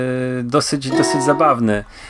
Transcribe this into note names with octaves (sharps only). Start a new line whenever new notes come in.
E4 F#4 A#4 A#5